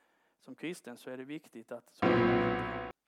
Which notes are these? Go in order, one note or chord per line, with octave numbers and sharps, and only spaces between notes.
B1 A#2 C4